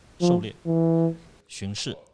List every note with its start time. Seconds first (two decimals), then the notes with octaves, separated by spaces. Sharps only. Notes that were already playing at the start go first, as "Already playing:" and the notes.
0.21 F3
0.66 E3